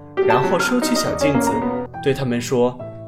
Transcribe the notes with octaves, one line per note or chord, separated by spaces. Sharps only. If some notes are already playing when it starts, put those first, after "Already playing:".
G4
A5
F#3
F6
D#4
D#5
C#4
A#3
A#5
B3